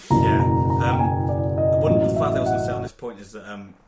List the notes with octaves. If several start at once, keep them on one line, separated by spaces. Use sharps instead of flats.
F#1 E2 B2 F#3 A#5
A#5
A#5
G5
G#5
D5
D#5
A1 A2 F#3 D#5
E5
F#5